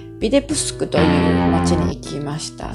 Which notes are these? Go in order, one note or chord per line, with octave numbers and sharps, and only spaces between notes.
F2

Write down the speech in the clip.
ビデプスクという町に行きました。